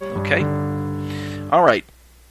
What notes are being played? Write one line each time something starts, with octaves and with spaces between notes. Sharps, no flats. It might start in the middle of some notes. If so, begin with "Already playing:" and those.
Already playing: G3 C#5
G2
D3